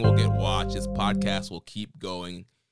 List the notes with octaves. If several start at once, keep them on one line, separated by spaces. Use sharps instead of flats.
G#1 G3 C5 F5